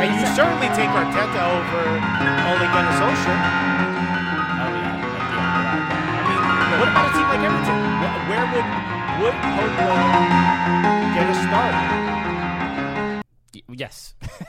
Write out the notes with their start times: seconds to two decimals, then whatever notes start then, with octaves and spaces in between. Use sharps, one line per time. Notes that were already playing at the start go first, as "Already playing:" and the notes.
Already playing: D#3 G#3 F#5
0.09 G#2
0.26 C#2
0.44 B2
0.62 G#3 F#5
0.70 F5
0.79 C#3 F#5
0.88 B5
0.96 C#2 C#6
1.14 B2 D#6
1.32 F#1
1.50 F#2
1.67 G#1
1.85 G#2
2.03 F2 F6
2.14 F#6
2.20 C#3
2.26 G#6
2.37 B1 F#6
2.56 A#2 F6
2.73 F2 D#6
2.91 C#3
3.08 F#1
3.26 F2
3.43 F#1 F6
3.61 F#2
3.79 F#3
3.96 F2
4.14 F2 F#6
4.26 F6
4.32 D#3
4.38 D#6
4.49 F2 F6
4.67 F3
4.85 C#2
5.02 B2
5.20 F1 D#6
5.31 F#6
5.38 F2
5.43 F6
5.55 F2 D#6
5.72 D#3
5.90 A#1
6.08 A#2
6.26 F#1 C#6
6.37 D#6
6.43 F#2
6.49 F6
6.61 G#1 F#6
6.73 F#6
6.79 G#2
6.85 F6
6.96 D#2 C#6
7.14 D#3
7.32 G#3
7.49 C#3
7.67 G#3 B5
7.84 F2
8.02 F1
8.19 F2
8.37 A#1 A#5
8.55 G#2
8.72 B1
8.90 A#2
9.08 F1 G#5
9.25 D#2
9.43 C#2
9.61 B2
9.78 F#3 F5
9.90 A#5
9.96 F#2
10.02 B5
10.13 F3 A#5
10.31 F2
10.48 F2
10.66 F3
10.84 G#3 G#5
11.02 F2
11.19 F#3
11.37 F2
11.54 F1 A#5
11.72 D#2
11.90 G#3
12.07 D#2
12.25 F3
12.43 F2
12.60 C#2
12.78 C#3
12.96 G#3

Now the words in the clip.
And you a- certainly take Arteta over Ole Gunnar Solskjaer. Oh yeah, I- yeah, without a doubt. I mean, it- look. What about a team like Everton? Wh- Where would would Pogba get a start? Yes,